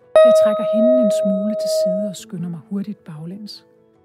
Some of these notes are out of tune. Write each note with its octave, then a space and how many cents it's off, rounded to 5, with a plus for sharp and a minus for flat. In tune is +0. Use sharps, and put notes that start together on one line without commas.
D#5 +25